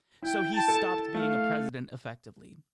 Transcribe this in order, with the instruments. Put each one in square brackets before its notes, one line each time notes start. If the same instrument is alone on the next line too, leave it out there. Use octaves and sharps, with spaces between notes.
[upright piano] E4 [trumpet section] G5
[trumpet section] A5
[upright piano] A4
[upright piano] A3 [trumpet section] F5